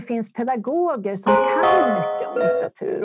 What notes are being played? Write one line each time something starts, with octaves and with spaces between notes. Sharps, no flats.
G#4 C5 G#5 A#5 C6 D6
D#5 F5 F#5 C#6 D#6 E6
B4 E5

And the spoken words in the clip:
finns pedagoger som kan mycket om litteratur